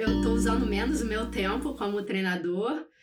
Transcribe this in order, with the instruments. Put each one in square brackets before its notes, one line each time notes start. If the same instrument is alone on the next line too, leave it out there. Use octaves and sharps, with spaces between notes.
[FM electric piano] A#1 G3 D4 A#5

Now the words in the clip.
Eu estou usando menos o meu tempo como treinador,